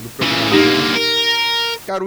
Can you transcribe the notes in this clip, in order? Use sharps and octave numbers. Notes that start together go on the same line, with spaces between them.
C#3 E3
D3 A#3 D#4 G4
A#4